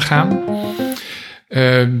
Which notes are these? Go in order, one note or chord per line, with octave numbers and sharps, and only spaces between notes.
C4
F4
G#3
F4
C4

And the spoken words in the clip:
gaan. Uh,